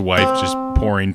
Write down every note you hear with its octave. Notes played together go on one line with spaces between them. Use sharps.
C4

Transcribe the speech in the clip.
wife just pouring